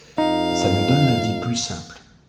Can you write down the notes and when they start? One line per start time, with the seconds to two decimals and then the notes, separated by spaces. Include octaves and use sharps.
0.18 F2 D#4 F5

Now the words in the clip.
ça nous donne la vie plus simple.